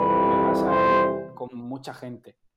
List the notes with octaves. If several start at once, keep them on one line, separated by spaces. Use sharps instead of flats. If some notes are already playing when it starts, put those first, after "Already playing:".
Already playing: F2 C3 E3 G3 B4
C5